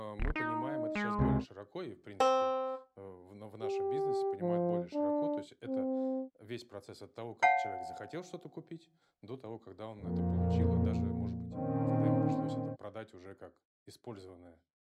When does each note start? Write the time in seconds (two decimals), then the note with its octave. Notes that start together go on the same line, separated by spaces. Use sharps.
0.19 D1
0.36 D#4
0.95 G#3
1.19 C#2 C3
2.20 C4
3.62 G4
4.41 F3
4.93 D4
5.66 C4
7.42 C#5 F5 F#5 A5
10.03 F2 A#2 A#3
11.53 A#2 D#3 C4 C#4